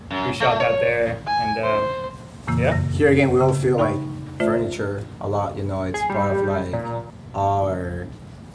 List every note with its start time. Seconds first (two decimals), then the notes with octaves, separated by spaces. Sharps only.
0.10 F#2
0.40 A3
0.60 C#5
1.27 G#5
1.63 C5
2.47 F2 A#2 C#3 E3 A#3 E6
2.72 F#2 C#3 A#6
3.40 C#3
3.78 D#4 G5 B5 C#6
4.40 A3 F4 C5 D5 E5
5.94 G#4
6.10 G3
6.73 A#2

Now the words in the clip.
we shot that there. And uh, yeah, Here again, we all feel like furniture a lot. You know, it's part of like our